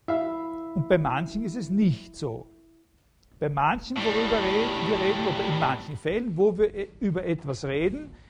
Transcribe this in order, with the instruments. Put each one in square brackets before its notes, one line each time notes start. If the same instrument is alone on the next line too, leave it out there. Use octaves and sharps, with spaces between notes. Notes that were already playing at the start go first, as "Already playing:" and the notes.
[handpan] E4 [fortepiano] E5 F5 E6
[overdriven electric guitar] A2 G3